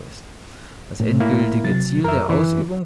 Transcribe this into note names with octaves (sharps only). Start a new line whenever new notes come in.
A2 A3
A#3 E4
C3 F#3 A6
F#2 A#4 E5
E3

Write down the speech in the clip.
ist. Das endgültige Ziel der Ausübung